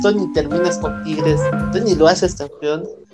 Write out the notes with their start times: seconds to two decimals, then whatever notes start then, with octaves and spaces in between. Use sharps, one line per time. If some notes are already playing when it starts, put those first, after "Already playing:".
Already playing: B3
0.17 D4
0.51 G#3 C5
0.85 G#3
1.19 D3 B4
1.36 B4
1.41 C5
1.52 G#3